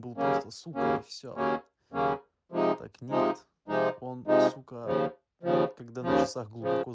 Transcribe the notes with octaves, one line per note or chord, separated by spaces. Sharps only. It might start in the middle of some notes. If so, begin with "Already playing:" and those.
D#2 C#3 F#3 A#3 C#4
D#2 C#3 F#3 A#3 C#4
D#2 C#3 F#3 A#3 C#4
D#2 C#3 F#3 A#3 C#4
C3 F3 G#3 D#4
C3 F3 G#3 D#4
C3 F3 G#3 D#4
C3 F3 G#3 D#4
D#2 C#3 F3
D#2 C#3 F3
D#2 C#3 F3
C#3 F3